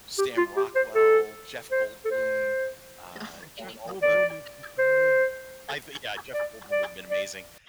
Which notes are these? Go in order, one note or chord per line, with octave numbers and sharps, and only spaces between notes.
G4
F4
G4
C5
A4
C5
A4
C5
D5
C5
D5
D5
D5